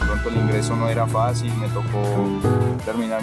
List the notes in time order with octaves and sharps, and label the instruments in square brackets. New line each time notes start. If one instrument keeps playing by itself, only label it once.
[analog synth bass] B1 [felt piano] F#6
[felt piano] D2 [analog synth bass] A#2
[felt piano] G3 D4
[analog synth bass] G#2 [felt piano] B2 G#4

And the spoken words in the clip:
pronto el ingreso no era fácil, me tocó terminar